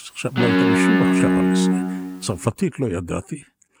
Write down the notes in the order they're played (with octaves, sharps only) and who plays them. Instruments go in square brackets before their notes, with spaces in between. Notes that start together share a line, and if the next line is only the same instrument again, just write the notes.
[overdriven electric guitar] F#3 C#4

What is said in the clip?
עכשיו, לא הייתה לי שום הכשרה לזה. צרפתית לא ידעתי.